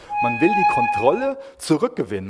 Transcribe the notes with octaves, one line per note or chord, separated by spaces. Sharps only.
G#5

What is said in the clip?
Man will die Kontrolle zurückgewinnen.